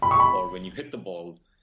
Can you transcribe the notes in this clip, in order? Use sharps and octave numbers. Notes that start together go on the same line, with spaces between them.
B5
C#6
B5